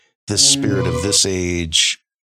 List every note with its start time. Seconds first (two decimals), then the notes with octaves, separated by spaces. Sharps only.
0.32 C#3
0.65 B2 B4 C6 D6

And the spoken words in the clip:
this spirit of this age,